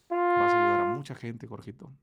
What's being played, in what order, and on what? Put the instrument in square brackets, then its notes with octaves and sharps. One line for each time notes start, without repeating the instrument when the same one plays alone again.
[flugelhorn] F4